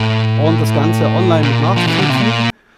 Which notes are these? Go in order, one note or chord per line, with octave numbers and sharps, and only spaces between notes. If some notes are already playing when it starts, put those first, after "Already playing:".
Already playing: A2
A#2
F3
E3
D3
C3
A#2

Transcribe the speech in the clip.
und das Ganze online mit nachzuvollziehen.